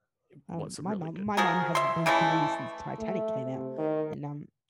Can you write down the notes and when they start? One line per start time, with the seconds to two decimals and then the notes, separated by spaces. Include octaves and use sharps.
1.37 F3 F#4 G#4 A#4
1.75 E5 C6
2.06 C#3 E3 G#3 A3
2.98 A3
3.45 C3
3.78 D#3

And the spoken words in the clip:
um, my really good- my mum hasn't been to the movies since Titanic came out, and um,